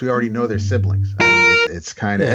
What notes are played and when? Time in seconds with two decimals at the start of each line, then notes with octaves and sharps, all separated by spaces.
0.15 A3
0.54 G2
1.21 F4 A#4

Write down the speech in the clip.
We already know they're siblings. I mean, it, it's kind of, Yeah.